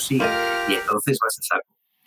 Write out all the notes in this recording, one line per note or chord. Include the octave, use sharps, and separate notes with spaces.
F#2 A2 F4 G4 A#4 D#5 F6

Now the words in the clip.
sí. Y entonces vas a saco.